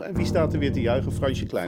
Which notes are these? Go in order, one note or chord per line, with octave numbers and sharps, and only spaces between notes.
D#1 G2 A#2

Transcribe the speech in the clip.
En wie staat er weer te juichen? Fransje Klein.